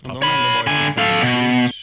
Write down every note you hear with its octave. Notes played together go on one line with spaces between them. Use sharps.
C#5 B5
D3 G#5
A4 F5
B2